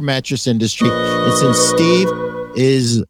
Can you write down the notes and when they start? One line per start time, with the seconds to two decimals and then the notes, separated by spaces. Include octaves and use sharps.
0.81 A#1 B4 D#5 C#6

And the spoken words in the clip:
mattress industry. And since Steve is